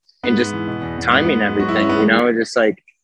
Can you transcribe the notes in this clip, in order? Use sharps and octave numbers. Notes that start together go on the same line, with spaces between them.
G#2 B3
G#2
E3
B2
E2
E2
G#2 B3
G#2
G#2
F#3 F#4
F#3 E4
F#3 C#4
B3
E3 G#3